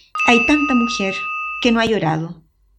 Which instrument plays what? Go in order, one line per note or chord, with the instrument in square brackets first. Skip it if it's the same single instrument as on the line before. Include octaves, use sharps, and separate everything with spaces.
[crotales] D#6 E7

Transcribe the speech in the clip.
hay tanta mujer que no ha llorado,